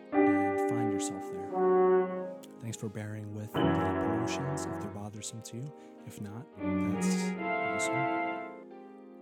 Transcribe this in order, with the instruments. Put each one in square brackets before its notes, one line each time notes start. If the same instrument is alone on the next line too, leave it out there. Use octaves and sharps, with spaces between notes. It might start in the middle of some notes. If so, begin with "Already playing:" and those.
[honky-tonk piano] D4 G4
[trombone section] F#3 [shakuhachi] F#4
[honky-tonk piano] F#2 E3 F#7
[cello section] F#2 F#3 D4
F#3 G#4 A#4
E4 A4 C5 E5 F5